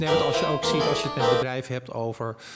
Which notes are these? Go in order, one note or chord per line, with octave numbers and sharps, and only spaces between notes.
G4 A#4 B4 E5 F#5 G#5
E4 F4 C5
E2 A#3 C6
E4 F#4 G#4 A4 D5
D4
A#3 C4 D#4 G4 A4 B4